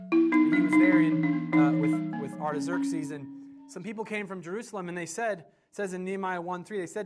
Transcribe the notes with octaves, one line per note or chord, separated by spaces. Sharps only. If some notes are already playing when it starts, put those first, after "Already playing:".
Already playing: F#3
B3 E4
B3 D#4
F#3 D4
D4 D#4
D4
E3 D#4
E3
D4
B3
E3 D#4
E3
D#4
G3
A#3
F3
C#4
C#4